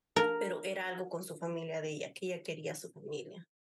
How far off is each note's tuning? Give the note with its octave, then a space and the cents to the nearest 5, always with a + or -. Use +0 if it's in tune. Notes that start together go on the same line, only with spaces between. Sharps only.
A#4 +0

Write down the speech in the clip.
pero era algo con su familia de ella, que ella quería su familia.